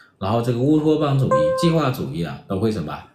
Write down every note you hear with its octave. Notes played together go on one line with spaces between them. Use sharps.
C5